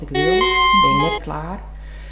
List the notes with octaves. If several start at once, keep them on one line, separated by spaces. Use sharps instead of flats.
F#4
C6
G#4